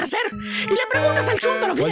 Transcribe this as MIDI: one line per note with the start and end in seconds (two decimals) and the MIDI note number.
0.32 0.76 56
0.32 0.76 88
0.66 0.88 69
0.94 1.36 44
0.94 1.25 63
0.94 1.33 69
0.94 1.36 71
0.94 1.36 75
0.94 1.33 79
1.43 1.68 57
1.43 1.74 66
1.43 1.63 85
1.43 1.63 91